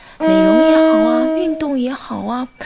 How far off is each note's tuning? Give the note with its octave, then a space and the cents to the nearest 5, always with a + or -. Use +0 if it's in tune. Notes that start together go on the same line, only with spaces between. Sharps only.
D#4 +40